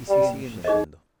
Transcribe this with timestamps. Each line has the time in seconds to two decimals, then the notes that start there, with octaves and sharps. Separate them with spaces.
0.09 G3
0.64 D#4 G#4 D#5